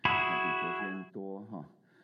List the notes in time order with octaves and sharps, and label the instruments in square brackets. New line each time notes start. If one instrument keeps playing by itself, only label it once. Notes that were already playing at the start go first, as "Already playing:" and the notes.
[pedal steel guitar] E4 F#4 G#4 B5